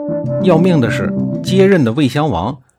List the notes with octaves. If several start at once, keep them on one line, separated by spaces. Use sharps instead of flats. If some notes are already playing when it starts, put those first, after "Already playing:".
Already playing: D4
E3
C3
G3
C2
E3
C3
G3
C2
E3
C3